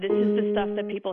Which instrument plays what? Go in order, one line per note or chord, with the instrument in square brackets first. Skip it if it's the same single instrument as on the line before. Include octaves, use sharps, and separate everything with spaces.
[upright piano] G#3